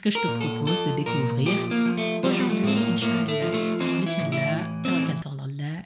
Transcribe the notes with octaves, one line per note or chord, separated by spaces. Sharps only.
A#4
A#2
A4
F3 A4
A#2 A#4
F3 G4
A#3
F3
A3
F3 G3
G3
A3
A2 C4
A#3
A2 A#3
A3
F3
A3
E3 C4
E4
A2
E4
E3
C4
E3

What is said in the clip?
que je te propose de découvrir aujourd'hui, Inch'Allah. Bismillah, tawakkal Allah,